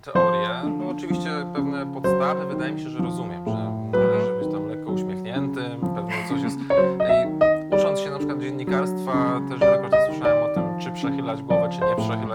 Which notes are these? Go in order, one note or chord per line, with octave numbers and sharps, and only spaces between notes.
F3 C5
D3
F3
C#3
F#3 C5
D#3
F3
A2
F#3 B4
D#3
F#3
C#3
F3
C#3
C#5
F#3 C5
D#5
E5
D#3
D#5
G3 D5
D3
F#3
C#3
G3 D5
D#5
D#3
D5
F3
C#3
F3 D5
C5
A2